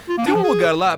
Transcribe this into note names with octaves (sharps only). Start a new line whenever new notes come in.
F4
A#3
D4
F3
G#4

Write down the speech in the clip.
tem um lugar lá.